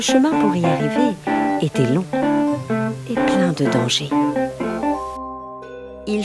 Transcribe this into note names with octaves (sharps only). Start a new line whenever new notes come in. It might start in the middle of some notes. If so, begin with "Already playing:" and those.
C4
D3 D4
C4 F4
A3
D4
A2 D4 G4
A3
C4
A2 D4
A3
D3 C4
F3 A3
D3 D4
C4
F3 A3 C4
D4